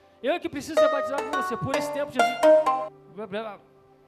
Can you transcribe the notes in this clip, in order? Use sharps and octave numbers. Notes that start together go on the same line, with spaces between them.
D#5
A4
F#4
D4
F5
D#4
C4